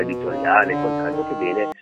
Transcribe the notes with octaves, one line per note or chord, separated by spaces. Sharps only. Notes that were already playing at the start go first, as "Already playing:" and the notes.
Already playing: B2
C#3
C#3
D3
D#3